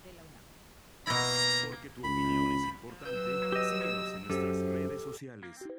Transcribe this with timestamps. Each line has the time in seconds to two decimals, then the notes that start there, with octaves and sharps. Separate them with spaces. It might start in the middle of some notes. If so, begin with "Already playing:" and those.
1.07 B2 A#3 E4 A#5
2.04 C#2 B5
3.05 F#3 B4 E6 G6
3.52 G4 D#5
4.30 F#2 G4 A4 C5